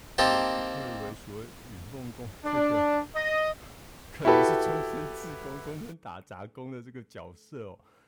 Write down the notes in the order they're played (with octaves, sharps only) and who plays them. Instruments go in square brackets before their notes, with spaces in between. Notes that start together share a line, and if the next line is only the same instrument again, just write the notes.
[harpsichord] A#3 C4 D#4 G4 A5
[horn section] D4
D#5
[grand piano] E4 F#4 G4 A4 B4